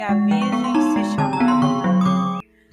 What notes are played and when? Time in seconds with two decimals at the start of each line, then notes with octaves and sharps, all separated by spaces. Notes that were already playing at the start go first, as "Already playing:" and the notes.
Already playing: F#5
0.09 G#3
0.31 F3 G5
0.42 C#6
0.52 B3 C#6
0.64 C6
0.75 D#4 A#5
0.96 G#3
1.18 D3 A5
1.33 A#5
1.40 B3
1.48 C6
1.62 D3 C#6
1.84 F#3
2.01 D#6
2.05 D3 D6